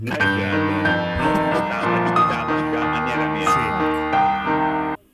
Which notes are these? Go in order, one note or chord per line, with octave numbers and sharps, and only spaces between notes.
G2 G6
D#3
F2 G6
C3 D#3
C2
A#2 F3
D#2 D#6
D#3
D#2
D#3
D#2 D#6
D#3
C2 G5
C3 D#3